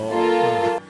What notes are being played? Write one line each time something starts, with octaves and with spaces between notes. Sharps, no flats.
A#3 F4 A4